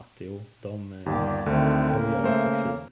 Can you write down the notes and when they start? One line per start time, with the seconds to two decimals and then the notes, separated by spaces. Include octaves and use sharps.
1.06 G1 D#2 G3 A#3 G4
1.46 D2 D3 D#3 A3 C4
1.90 C#3 A#3 A#4 G5
2.24 A3 C5 E5